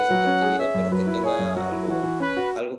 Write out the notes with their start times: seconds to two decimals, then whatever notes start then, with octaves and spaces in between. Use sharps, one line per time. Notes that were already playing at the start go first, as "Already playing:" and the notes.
Already playing: B4 F#5
0.10 F#3
0.26 C#4
0.42 G#4
0.59 C#5 E5
0.74 F#2
0.91 F#3 B4
1.07 E4
1.24 G#4 C#5
1.39 F#2
1.55 F#3 F#4
1.72 E4
1.88 E3 F#4
2.03 E3
2.20 C#4 B4
2.37 F#4